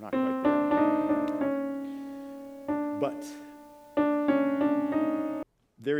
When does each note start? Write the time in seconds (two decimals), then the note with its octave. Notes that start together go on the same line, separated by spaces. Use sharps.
0.13 C4
0.45 D4
0.71 D4
0.77 D#4
1.09 D4
1.41 C#4
2.68 D4
3.97 D4
4.28 C#4
4.61 D4
4.92 D#4